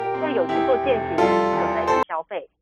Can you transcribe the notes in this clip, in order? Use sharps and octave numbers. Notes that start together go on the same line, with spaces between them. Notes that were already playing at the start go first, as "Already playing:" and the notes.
Already playing: A#2 G4 A#4
C4
E2 E4 G4
F1
G3 F4 A4
E2
C4 A4 C5